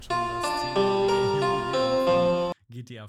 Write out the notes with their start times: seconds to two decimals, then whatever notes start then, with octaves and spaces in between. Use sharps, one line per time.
0.10 F4
0.44 D4
0.76 G3
1.09 A#4
1.42 F4
1.74 C4
2.07 F3